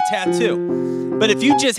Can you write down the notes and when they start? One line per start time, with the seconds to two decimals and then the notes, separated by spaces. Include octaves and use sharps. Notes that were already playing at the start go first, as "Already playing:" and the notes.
Already playing: F#5 G#5
0.26 F3
0.69 C3
1.12 C3
1.50 G#5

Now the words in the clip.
tattoo. But if you just